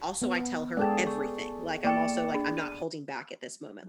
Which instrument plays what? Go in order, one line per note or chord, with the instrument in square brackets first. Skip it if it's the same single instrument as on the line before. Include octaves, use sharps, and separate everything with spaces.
[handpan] B3
[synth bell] G#3 G5 [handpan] G#4 A4 D5
[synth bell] C#6
[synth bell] A#3 G5 C#7 [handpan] D5
[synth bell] D4
D#7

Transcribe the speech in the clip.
Also i tell her everything. Like i'm also like i'm not holding back at this moment.